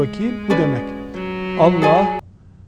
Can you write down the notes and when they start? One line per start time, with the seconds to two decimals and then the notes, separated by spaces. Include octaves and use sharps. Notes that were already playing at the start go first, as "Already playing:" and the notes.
Already playing: G#3
0.50 C#4 F#4 B4 D5
1.15 F#3
1.82 G#4 D5 G#5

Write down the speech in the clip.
vekil bu demek. Allah